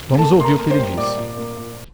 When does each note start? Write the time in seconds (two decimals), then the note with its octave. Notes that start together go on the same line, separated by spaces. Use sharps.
0.18 A#3 A4 A5
0.38 A#3 C6
0.44 A#4 A#5
0.57 A#3
0.70 C5 C6
0.78 G3
0.97 A#2 D5 D6
1.17 A#2
1.37 A#3
1.56 A#2